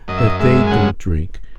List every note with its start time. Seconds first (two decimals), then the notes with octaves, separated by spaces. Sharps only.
0.08 F#2 D#5
0.18 E5
0.27 D#5
0.40 G#3 E5
0.67 G#5
0.71 C#3 F#5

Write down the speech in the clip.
that they don't drink?